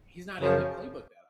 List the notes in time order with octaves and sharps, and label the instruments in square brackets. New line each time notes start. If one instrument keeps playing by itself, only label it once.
[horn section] F#2 C#3 F3